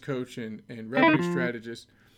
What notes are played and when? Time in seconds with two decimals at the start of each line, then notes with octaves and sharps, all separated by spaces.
0.97 C4
1.02 E4
1.08 D#4
1.13 D#3
1.19 F3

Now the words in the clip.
coach and, and revenue strategist.